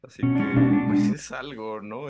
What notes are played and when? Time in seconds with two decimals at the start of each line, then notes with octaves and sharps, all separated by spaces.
0.23 B2 C#4
0.35 D4
0.39 G#3 C#4
0.56 B2 D4
0.73 G#3 D4
0.90 G#3